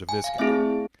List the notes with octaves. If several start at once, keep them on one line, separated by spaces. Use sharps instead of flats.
G#5
F5
A3 C4 E4 G#4 E5